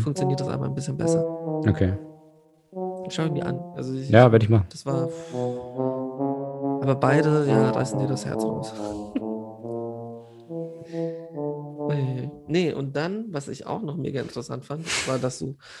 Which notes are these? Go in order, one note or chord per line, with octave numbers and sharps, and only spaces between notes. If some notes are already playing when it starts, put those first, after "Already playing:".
F#3
E3
D#3
F#3
F3
E3
B2
C3
C#3
C#3
D3
A2
G#2
A2
G#2
A2
A#2
E3
E3
D3
D3